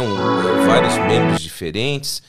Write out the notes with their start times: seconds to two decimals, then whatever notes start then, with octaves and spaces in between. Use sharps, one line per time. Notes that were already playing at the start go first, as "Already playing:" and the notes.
Already playing: B4
0.15 A2 F#3 C#4
0.64 A2 E3 B3 A4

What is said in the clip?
Um, vários membros diferentes?